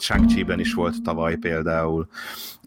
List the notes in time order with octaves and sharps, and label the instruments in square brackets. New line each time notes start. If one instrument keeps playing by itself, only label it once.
[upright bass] A3 A#3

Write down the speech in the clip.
shang ben is volt tavaly például,